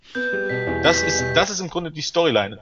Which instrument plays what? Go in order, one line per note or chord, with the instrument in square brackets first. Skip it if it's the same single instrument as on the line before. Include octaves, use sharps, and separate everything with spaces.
[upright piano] B3 [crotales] G6
[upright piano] G3
[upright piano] B2 [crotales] B6
[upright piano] E2
[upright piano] B3 [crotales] B6
[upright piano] G3
B2